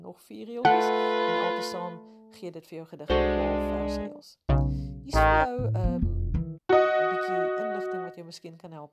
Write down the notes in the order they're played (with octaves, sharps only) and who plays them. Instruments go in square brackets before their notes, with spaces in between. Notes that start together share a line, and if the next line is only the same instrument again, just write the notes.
[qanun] A3 [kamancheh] F4 B4 [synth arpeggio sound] F#5
[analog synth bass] C2 [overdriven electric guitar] G#3 [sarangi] D4 [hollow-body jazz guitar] F#4 A4 C5
[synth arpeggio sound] B1 C#3
[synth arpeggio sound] A1 [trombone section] D#3
[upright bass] A2
F3 B3
E1 F2
D#3 E3
[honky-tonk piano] F#4 D#5